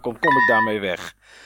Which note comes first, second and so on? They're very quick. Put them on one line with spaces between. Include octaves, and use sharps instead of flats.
A#6 B5 A6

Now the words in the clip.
kom, kom ik daarmee weg.